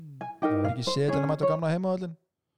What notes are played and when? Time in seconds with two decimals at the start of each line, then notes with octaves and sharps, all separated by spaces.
0.21 G#5
0.42 D#4 G4 A#4 G5
0.65 F5
0.87 C5
1.08 C#4 G#4 C#5
1.43 C#5